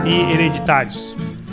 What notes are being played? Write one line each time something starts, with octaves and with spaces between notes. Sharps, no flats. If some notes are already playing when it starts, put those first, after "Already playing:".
Already playing: F2 D3 F3
A#3
A#3